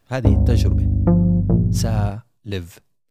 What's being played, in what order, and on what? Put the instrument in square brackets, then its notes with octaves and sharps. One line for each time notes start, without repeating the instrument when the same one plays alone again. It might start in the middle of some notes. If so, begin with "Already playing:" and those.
[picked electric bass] G1 [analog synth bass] C#2
[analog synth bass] F3
A#1